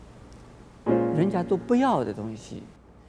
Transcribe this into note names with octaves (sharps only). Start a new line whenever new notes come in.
A#2 G#3 C#4 F4 C5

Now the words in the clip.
人家都不要的东西，